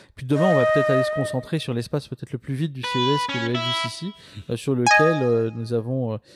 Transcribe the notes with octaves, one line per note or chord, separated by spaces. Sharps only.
D#5
B4
C#4
E4
D#5 G#5